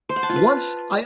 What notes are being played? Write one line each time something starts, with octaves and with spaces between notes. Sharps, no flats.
C5
F#5
A5
F4
B4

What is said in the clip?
Once I